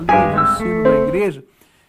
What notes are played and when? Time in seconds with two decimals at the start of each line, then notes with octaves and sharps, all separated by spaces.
0.09 G2 G#3 G4 G#4 G#5
0.34 G#3 C4 E6
0.60 A3
0.85 C4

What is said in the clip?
linha de ensino da igreja